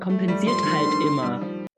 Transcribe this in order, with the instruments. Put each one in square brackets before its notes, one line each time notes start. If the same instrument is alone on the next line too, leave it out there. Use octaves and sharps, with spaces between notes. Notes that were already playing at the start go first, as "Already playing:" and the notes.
[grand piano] A3
G3
[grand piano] F3 [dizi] C6
[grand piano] D#3
D3
D#3
G3
F3